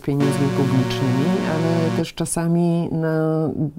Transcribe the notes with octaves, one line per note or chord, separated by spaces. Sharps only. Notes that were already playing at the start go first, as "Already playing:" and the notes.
A#2 F#3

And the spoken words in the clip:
pieniędzmi publicznymi, ale też czasami na,